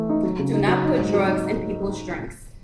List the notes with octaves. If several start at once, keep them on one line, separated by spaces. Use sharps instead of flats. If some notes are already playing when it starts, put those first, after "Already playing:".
Already playing: E3 A3
D#4
F#3
C#3
D#4
F#3
D#4
G#2
F#3
D#4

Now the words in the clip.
Do not put drugs in people's drinks.